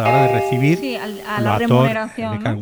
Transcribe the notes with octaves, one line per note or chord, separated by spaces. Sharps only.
G4 D#5 F5 G#5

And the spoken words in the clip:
la hora de recibir Sí, al- a los la remuneración, de cara- ¿no?